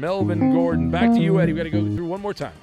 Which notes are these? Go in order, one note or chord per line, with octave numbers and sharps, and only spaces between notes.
G#2
C4
E2
A#3
E3
C2
G#2